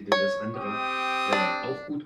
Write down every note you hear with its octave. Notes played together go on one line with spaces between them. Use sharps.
C#5
C4 G4 D#6
D4